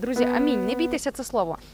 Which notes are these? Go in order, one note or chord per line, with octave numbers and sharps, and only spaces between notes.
B3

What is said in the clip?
Друзі, амінь. Не бійтеся це слово.